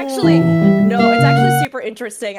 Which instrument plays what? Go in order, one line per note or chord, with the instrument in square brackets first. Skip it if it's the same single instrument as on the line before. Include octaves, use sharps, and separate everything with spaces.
[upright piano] E3 [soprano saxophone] E5
[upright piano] E3
G3
G3
[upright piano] A#3 [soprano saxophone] F5
[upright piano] C#3
[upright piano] A#3 [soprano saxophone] F#5